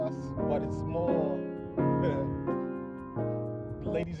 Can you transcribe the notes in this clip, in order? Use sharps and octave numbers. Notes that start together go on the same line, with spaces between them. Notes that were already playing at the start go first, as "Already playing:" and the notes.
Already playing: C#3 F3 C4 F4
D#3 G3 A#3 D#4
F3 G#3 C#4
C#3 F3 A#3 D#4
G3 C4 F4
A#2 G#3 D#4
F3 G#3 D#4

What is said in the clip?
us, but it's more ladies